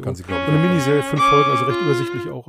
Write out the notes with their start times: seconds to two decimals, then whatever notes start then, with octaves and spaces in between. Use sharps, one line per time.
0.30 C#4
1.17 C#4 D6
1.69 F4